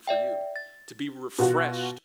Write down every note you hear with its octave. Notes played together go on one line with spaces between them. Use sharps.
D5 E5 G5
A6
B2 F4 F#4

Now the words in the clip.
for you, to be refreshed